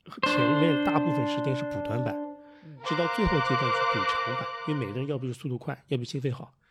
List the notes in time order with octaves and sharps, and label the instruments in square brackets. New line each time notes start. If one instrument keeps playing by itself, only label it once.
[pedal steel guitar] D4 C5
[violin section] A#4 C5 F5 A#5 D6 F#6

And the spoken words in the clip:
前面大部分时间是补短板，嗯直到最后阶段去补长板，因为每个人要不是速度快，要不心肺好。